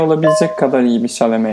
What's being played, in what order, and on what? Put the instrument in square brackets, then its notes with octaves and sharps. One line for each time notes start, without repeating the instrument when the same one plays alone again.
[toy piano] D#5 C6